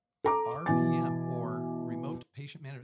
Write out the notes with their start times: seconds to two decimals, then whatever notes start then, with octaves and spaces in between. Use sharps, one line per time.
0.24 A4 A#5 D6
0.66 B2 E3 G#5 A6